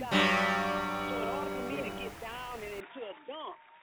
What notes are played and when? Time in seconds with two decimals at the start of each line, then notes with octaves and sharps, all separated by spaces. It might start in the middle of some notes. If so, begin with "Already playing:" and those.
0.11 G2 F#3 G3